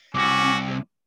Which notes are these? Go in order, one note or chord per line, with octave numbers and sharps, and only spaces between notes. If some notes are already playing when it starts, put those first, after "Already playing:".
C2 C#4 F#4 D6